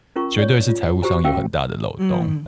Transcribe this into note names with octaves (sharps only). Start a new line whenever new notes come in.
C#4 F4 A#4 A#5 C#6
C#5 D5
F4
F#4 G4 C5 G#5 A#5
C#4 E5 F5 G5 E6